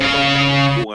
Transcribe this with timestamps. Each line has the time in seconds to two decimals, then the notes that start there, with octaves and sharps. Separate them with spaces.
0.01 C#3 F5